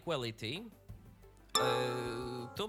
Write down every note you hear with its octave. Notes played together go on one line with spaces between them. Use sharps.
C4 C#4 A4 D6 E6 A6